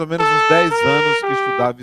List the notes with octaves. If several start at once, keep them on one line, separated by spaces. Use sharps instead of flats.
A4
A#4
G4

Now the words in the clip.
ou menos uns 10 anos que estudava